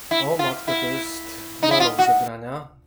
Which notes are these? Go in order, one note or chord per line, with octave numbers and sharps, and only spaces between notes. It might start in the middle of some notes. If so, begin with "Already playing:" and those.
E4
F4
E4
D#4
E4
F4
F#4